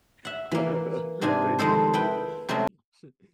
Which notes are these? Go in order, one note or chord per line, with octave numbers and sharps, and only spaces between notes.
E5 F#5
E3 A#3
G#2 C3 D4 G#5
F2 D#3 G#3 A4 C5
E4 B4 G5
C3 F#3 G#3 A3 C#4